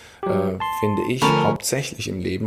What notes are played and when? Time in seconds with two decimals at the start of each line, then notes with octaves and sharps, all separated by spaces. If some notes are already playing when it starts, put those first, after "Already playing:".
0.23 F#3 G4
0.60 A5 C6
1.22 D3 F3 A3 C#4 A#4 A5 B5 C#6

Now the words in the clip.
äh, finde ich, hauptsächlich im Leben.